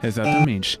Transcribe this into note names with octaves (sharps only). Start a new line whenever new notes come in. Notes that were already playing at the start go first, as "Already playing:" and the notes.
D3 G5